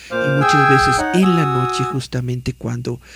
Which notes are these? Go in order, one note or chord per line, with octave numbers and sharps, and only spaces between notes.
A#2 C5 F5 D6 F6
G#4 G5 G#5 E6
D#4 C#5 F#5
F#4 G#5 D#6 E6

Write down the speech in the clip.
y muchas veces en la noche, justamente cuando